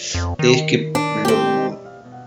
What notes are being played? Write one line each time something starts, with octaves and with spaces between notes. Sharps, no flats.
F2
D#3
D4
C4 G4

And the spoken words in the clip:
es que, lo-